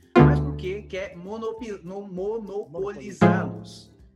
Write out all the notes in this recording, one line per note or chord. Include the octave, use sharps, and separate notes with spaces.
D2 D3 G#3 B3 F4
A2 F3 G#3